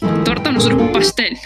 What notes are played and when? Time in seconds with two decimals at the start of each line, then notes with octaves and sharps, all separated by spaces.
0.02 D#3 F3 G#3 A3 E4
0.22 C5
0.36 A2 G5
0.56 A#2 D3 G#3 A4
0.78 D4 F4 A4
0.95 E3 D4 G4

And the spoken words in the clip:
Torta nosotros un pastel.